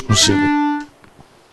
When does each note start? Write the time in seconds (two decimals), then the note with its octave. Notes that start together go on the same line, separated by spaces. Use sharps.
0.09 G4
0.16 E5
0.22 D#4
0.29 D4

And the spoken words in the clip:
consigo.